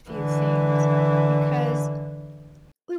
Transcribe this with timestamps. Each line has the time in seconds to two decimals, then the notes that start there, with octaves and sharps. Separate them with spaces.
0.10 D3 E3